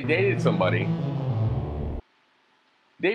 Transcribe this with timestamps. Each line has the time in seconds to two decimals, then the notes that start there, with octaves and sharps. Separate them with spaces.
0.04 B2
0.16 A#2
0.37 E3
0.63 A2
0.81 E3
0.98 C#3
1.15 C3
1.29 A2
1.48 D2
1.81 E1